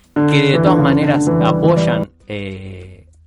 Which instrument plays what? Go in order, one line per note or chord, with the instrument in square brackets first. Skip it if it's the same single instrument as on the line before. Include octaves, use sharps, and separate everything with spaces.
[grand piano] D3
E3
D3
C#3
D3
D3
D3
E3
G3
E3
G3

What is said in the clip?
que de todas maneras apoyan eh,